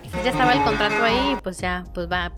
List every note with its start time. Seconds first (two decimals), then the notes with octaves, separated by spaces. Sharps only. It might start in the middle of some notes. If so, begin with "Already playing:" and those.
0.13 F3
0.32 D3
0.42 D3
0.52 C#3
0.71 A2
0.89 G#3
1.09 F#3